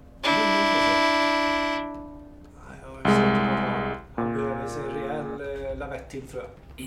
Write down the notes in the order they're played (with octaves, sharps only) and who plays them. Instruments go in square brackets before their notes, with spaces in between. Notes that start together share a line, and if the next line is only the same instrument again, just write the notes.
[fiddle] D4 E4
[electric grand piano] C2 G#3
A#2